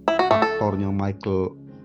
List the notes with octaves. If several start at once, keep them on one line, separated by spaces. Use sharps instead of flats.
E4
F#4
A3
A4